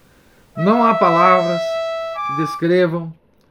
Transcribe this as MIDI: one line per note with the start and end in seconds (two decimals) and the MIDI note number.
0.58 2.10 76
2.15 2.57 80
2.15 2.57 86